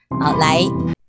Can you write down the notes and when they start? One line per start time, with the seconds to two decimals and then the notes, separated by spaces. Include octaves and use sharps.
0.11 C3 E3 G3 C4 C6
0.21 D6
0.32 B5
0.43 C3 E3 G3 C4
0.75 E3 B3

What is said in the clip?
啊来